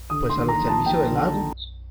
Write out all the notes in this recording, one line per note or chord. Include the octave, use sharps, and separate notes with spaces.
D3 D#6
C6
D#2
A#5
F3
A5
D#2 G5
D3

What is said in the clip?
pues al servicio del lago.